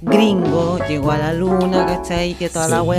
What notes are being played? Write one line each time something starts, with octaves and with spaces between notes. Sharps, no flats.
A3 A#3 C4 C#4 E4 G#4
A3 F#4
C#5 E5
D#4 A#4
F4 G4
C#4 E4 F#4 A4 G#5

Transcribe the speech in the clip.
gringo llegó a la luna, ¿cachai? Que toda la weá.